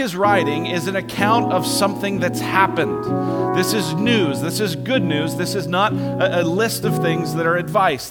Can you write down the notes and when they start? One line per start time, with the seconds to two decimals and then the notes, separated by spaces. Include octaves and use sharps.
0.24 A#2 G#3 B3 E4
1.18 A#2 G#3 B3 D#4
1.28 C#4
1.37 D#4
1.65 C#4
2.12 A#2 G#3 B3
2.36 D#4
2.50 E4
2.60 F#4
2.83 G#4
3.06 B2 F#3 C#4 F#4
3.28 E4
3.39 F#4
3.69 D#4
4.01 B2 F#3 C#4
4.95 B2 F#3 C#4 E4
5.89 B2 F#3 C#4
6.83 D#3 G#3 B3 F#4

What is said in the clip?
is writing is an account of something that's happened. This is news. This is good news. This is not a, a list of things that are advice,